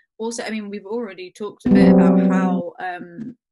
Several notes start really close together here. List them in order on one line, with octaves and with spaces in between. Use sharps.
B3 G3 C4 F#3